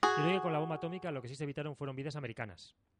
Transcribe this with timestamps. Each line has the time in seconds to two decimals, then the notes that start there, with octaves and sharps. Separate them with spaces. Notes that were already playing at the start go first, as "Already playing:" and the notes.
0.03 F#4 G#4